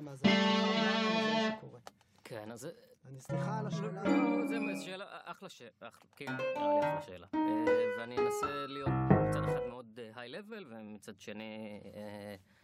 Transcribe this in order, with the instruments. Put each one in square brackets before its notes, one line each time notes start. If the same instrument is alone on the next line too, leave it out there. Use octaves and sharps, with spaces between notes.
[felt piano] G3 C7 [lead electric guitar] A3
[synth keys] C#3 F3
E3
[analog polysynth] G3 C#4 D7 [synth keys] A#3 D4 E4
[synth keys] D#7
[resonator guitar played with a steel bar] C3
C5
D4
D#3
[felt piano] D#4
B4
G#4
E6
C2
G#1
B4